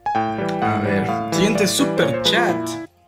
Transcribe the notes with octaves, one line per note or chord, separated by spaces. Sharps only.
G#5
A2 G5
E3 G3
A2 F#5
E3 G3
A2 F5
E3 G3
A2 D5
E3 G3
C5
A#2 C#5
C5
F3 G#3 B4
F4
A#2 E4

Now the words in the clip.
A ver, siguiente super chat